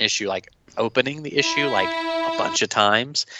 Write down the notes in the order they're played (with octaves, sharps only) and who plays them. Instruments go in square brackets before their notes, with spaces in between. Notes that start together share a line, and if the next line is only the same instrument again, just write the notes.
[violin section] E4